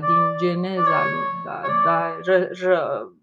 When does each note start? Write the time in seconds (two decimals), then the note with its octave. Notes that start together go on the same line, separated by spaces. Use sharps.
0.03 D5
0.78 D5
0.87 C#5
1.64 C#5
1.69 D5